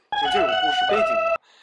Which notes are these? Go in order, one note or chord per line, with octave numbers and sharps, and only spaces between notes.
G#5
F#5
E5
F#5
D#5
E5